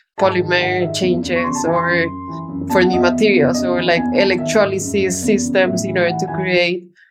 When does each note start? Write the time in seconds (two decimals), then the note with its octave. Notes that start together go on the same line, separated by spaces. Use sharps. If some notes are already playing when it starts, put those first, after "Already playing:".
0.18 G#2 A5
0.39 D#3
0.60 G#2 F#5
0.81 D#3 E5
1.02 E2
1.22 E2
1.36 C#6
1.44 C#3 C6
1.55 A5
1.65 E3 G#5
1.76 C6
1.86 F#2
2.07 F#2
2.28 E3
2.48 F#2
2.70 E2 A5
2.84 F#5
2.92 E2 D#5
2.98 E5
3.12 E3
3.33 E2
3.54 C#3 D#5
3.75 E3
3.97 E2 G#5
4.17 E2 A5
4.38 D#3 E5
4.59 G#2
4.80 F#2
5.02 F#2
5.23 E2
5.43 C#3
5.64 A2 E5
5.86 E3
6.06 E3 F#5
6.28 E3 G#5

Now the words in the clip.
polymer changes or for new materials or like electrolysis systems in order to create